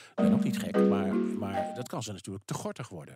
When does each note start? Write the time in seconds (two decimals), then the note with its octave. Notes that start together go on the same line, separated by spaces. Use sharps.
0.18 G3 A3 B3 A#4 D5
0.74 G3 C4 F4 G#4 B4 D#5
1.11 A#3 E4 F#4
1.54 D#5 G5